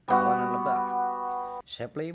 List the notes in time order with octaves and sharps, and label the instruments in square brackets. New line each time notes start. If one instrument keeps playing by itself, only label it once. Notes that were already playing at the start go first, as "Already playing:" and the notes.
[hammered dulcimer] G3 B3 F#4